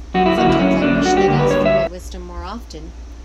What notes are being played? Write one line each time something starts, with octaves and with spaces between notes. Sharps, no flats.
F#2 F#4
E4
D3 A#3 F#4
E4
F#2 C#4
D3 A#3 D4
G2 F#4
G4
D3 A#3
B4
G2 C#5
E5